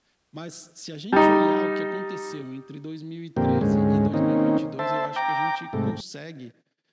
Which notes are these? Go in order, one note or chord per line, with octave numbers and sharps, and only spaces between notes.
G3 D#4
F2 A#2 D3 A#3 C4 G4
D2 G#2 G#3 C#4
D#3 A#3 C4 C#4 D#4
C5 E5 A5
G5 A#5 D6
G#2 C3 A3